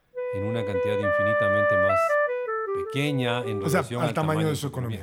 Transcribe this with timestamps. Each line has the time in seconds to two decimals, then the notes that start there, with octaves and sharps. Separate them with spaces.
0.16 B4
0.73 B4
1.03 D5
1.89 E5
2.09 D5
2.28 B4
2.47 A4
2.67 G4
2.85 A4
3.05 B4
3.24 B4
3.43 G4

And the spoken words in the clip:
en una cantidad infinitamente más pequeña en O sea, relación al tamaño de su economía.